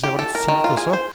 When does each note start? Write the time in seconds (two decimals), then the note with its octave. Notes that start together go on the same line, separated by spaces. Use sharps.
0.04 G4
0.19 A4
0.35 A#4
0.48 D#3
0.64 F4
0.77 G#4
0.93 C5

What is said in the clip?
så jeg var litt syk også.